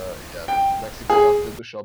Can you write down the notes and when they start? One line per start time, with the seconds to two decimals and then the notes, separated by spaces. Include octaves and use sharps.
0.48 G5
1.10 G#4